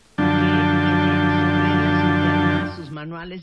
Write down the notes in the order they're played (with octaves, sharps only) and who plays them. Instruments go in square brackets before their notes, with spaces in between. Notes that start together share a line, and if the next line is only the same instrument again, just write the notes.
[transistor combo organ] F#2 D3 F3 D4 G5 A5